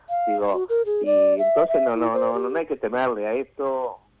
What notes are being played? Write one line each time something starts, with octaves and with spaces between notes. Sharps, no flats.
F5
F#4
A#4
G#4
D5
E5
E5
E4
C5
G4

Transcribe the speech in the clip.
digo, y entonces no, no, no, no hay que temerle a esto,